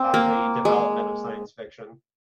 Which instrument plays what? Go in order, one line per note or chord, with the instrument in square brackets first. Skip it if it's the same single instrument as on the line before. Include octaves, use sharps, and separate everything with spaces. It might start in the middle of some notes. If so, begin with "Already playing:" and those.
Already playing: [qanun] C4
A#3
G#3